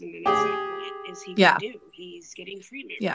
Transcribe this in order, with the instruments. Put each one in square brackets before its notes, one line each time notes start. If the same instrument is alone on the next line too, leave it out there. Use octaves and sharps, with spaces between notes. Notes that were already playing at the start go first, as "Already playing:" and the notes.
[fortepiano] G4 G#4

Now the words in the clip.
And then it's like, what is he yeah. going to do? He's getting treatment yeah.